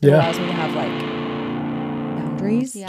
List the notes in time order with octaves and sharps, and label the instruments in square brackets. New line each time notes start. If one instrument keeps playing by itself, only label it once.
[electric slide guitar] D3 A#3 C4 F4 A4